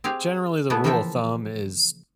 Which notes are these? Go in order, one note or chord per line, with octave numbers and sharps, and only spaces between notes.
C4 G4 G#4 F5
C#3 A3 B3 E4 G#4
E3 F3 A#3 A4 E5 G5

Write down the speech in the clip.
generally, the rule of thumb is